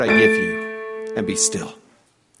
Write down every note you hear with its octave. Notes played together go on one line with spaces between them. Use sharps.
A3 A6 D7